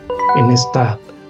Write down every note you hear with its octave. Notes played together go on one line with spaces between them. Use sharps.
B4
B5
F#5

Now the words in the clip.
en esta,